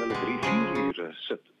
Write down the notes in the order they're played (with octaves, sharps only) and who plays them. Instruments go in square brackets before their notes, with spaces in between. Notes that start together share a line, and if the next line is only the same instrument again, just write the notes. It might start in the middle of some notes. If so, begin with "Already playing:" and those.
Already playing: [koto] G4
B2 G#3
C#3 F3 G#3 G#4
C#3